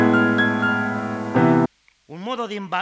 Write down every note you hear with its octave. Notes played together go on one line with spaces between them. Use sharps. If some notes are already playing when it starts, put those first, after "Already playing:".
Already playing: A2 G#3 B3 G#6
F6
G#6
F6
C3 E3 B3